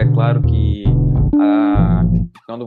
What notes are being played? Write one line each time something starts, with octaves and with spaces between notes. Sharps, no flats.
B2 D3
D#2 A#2
E1 B2 D3
F1 A#1 D3
D4
G1 A#2 E3 F3